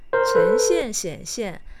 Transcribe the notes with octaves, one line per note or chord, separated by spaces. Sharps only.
A#4 C5
A4 B4